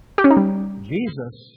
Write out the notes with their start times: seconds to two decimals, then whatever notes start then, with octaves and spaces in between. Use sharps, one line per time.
0.18 G4
0.24 C#4
0.30 D#4
0.37 G3